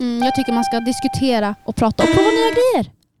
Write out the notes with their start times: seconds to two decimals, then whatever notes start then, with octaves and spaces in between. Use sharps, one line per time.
0.22 G5
2.00 D#4 E4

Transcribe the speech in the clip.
Mm, jag tycker man ska diskutera och prata och prova nya grejer.